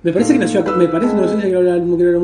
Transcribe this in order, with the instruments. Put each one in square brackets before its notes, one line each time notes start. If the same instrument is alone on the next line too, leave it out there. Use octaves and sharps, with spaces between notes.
[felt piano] A#2 [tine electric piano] D#4 A4 F5
[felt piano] B4 E6
[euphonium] G#3 [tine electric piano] B3 C4 A5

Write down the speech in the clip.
Me parece que nació acá, me parece, no sé si quiero hablar, no quiero hablar